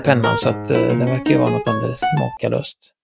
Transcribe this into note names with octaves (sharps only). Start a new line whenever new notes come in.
A2
A#4
G#2
E4
A#2
C#4
D#4
G#4
C#5
F#5
A5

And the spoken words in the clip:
pennan så att eh, den verkar ju vara något alldeles makalöst.